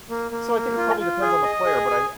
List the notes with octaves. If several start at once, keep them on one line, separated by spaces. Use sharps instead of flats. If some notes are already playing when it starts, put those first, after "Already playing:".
A#3
A#3
A#3
F4
F4
G#4
D#5
G#4
G#5